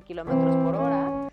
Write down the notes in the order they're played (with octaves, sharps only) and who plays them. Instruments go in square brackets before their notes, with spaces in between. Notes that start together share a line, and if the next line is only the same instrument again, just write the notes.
[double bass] E3 C4
C#4